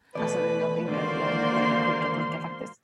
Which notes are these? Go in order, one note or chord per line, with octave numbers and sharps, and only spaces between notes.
E2 B2 A3 A4 B4 D5
D#2 G#2 D3 A#3 F#4 C5 D5 C6